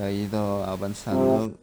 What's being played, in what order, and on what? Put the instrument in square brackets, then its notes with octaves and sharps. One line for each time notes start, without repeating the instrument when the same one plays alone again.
[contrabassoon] F2 [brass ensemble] C3